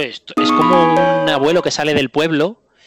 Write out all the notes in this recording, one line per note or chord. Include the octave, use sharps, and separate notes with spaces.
B3 D#4 G#4 D#6
C#6
B5
G#5
C#5